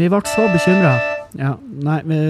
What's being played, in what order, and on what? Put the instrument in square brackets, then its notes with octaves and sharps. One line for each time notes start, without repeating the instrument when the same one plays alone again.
[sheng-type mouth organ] D4 E5 A5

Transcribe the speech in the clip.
Vi ble så bekymra. Ja, nei,